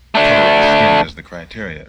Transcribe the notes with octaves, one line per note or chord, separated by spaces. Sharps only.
A3 D4